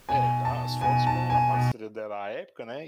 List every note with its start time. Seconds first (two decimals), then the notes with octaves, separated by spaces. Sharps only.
0.09 B2 G#5
0.45 A5
0.81 B2 G#5
1.07 A5
1.30 G#5
1.54 B2